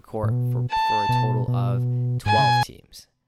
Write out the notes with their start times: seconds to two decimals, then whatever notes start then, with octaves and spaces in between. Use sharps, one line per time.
0.23 A2
0.31 B2
0.70 A5
1.09 B2
1.48 B2
2.26 G#2 G#5
2.38 C#3
2.45 B2